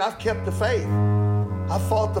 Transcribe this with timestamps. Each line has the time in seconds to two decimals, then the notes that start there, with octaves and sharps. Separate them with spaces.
0.16 F#2
0.82 G#2
1.47 F#2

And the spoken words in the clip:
I've kept the faith. I fought the